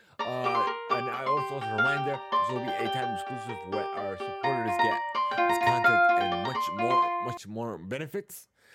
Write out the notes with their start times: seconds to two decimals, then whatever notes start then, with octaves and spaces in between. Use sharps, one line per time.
0.19 D5 A#5
0.44 G4 D6
0.55 C6
0.67 A#4
0.90 G4 D6
1.14 D5
1.26 C6
1.37 G4
1.61 G4 G5
1.78 F5
1.85 G4
1.97 G5
2.08 D5
2.14 A#5
2.32 D5 C6
2.49 A#5
2.55 G4
2.68 G5
2.79 G4
2.85 G5
3.02 D5 G5
3.26 G4
3.49 A#4
3.72 G4
3.97 D5
4.20 G4
4.43 F4 A#5
4.67 F4
4.79 A#5
4.91 D5
5.15 D5 C6
5.31 G5
5.38 F4
5.49 A#5
5.61 F4
5.67 A#5
5.84 F4 F5
6.09 F4
6.21 G5
6.32 D5
6.45 A#5
6.55 D5 C6
6.79 F4
6.90 C6
7.02 F4